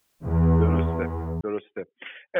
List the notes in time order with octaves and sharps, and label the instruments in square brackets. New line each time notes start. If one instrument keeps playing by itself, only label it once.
[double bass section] E2